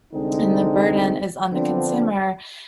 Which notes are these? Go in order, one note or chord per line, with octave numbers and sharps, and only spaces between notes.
C2 D3 G#3 C4 D#4
D3 F3 B3 C4 D4